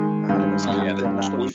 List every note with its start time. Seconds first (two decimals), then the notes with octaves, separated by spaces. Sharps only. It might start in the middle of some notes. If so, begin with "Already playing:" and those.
Already playing: D#3 G#3
0.29 G2
0.68 G2
1.05 G2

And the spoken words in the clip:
I had him as Oh yeah, captain the that week.